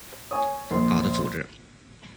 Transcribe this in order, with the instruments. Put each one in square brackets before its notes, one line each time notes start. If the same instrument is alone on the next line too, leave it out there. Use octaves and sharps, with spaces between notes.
[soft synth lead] C#5 [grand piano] G#5 C#6 D#6
[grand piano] A#1 [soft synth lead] C6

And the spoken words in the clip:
搞的组织。